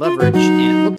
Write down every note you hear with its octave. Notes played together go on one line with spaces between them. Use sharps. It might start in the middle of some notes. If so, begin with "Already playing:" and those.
F4
G#2 D#3 F#4 B4
F#3 D#4 F#4